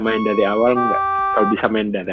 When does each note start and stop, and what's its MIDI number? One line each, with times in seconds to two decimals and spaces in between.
0.05 0.72 85
0.75 1.51 67